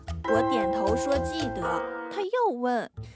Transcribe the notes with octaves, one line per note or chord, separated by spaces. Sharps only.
E4 C5 G5 B5
A#3 B3